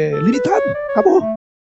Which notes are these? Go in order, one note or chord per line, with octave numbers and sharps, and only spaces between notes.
A4
B4
C#5
D5
C#5
D#4
A3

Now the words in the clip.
é, limitado. Acabou.